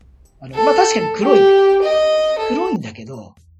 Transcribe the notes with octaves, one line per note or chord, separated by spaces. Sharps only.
A4
G4
D#5
A4